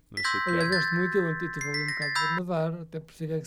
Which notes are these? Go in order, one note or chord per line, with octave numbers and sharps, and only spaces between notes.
B6
C6 E6 G6 G#6 A#6
G6
G#6
G6 A6
C7
B6
A#6
A6
B5 E6 G6 G#6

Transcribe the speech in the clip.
não achei Aliás, gosto muito. Eu ontem estive ali um bocado a nadar, até por saber o que é que